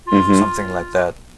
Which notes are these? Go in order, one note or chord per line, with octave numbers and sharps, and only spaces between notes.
F4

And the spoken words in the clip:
Mhm. something like that